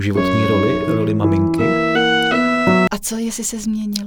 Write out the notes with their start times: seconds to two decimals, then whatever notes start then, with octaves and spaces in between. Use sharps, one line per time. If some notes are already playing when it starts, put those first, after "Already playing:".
0.15 F#2 C#5
0.51 D#4
0.87 E3
1.24 E3
1.59 A#3 E5
1.95 A#3 F#5
2.31 B3 E5
2.67 F#3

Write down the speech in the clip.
životní roli, roli maminky? A co, jestli se změnil?